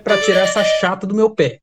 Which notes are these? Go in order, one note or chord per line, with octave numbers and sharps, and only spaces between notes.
G4 D5
A4
D#5
D#5
D5 D#5